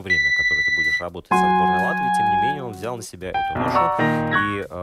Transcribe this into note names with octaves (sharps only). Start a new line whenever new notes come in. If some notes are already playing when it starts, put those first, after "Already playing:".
B6
F#3 F#5 G#5 C6
G5
B1 F2
D5 F#5 A#5 C#6 E6
A#2 D#3 A#5 A#6
C#6 F#6 G#6 A#6